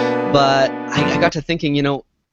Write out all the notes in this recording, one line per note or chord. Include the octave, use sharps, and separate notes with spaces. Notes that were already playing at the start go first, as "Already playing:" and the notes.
Already playing: B2 A#3 B3 D4 B4
F#2 D3 F3 B3 D4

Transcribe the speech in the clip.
But I, I got to thinking, you know,